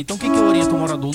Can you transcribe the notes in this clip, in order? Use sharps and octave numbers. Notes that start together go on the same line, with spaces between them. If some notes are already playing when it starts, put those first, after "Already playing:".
C#4 E4